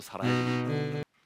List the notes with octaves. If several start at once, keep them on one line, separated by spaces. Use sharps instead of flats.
B2 D#4
D3